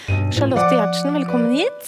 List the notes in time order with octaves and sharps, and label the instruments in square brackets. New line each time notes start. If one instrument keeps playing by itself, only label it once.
[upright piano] B1 D#7 [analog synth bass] G2
[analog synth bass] A2 [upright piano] F3
[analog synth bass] F3 [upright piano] D5 F#5 D6
[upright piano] B4 D5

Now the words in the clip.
Charlotte Gjertsen, velkommen hit.